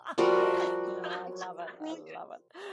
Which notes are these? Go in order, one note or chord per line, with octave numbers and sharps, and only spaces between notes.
F3 G3 F#4 A#4